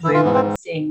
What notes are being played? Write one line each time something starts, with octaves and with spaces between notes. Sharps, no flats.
E3 E4
F4
G#2 B3
C4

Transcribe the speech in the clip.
the womb, but I'm seeing